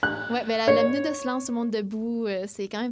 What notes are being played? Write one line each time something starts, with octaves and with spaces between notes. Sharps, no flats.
F#6
C#5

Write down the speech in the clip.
Ouais, ben la, la minute de silence, tout le monde debout, euh, c'est quand même